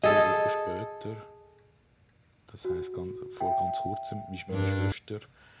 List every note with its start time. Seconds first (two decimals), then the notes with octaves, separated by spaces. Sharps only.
0.04 G#4 A4 D#5
2.65 F#4
3.41 E5 G5
4.49 G2 D4 A#4